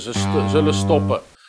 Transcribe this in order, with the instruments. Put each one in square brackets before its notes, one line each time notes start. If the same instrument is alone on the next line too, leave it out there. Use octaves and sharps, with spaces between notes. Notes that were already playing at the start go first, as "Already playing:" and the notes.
[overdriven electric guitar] G2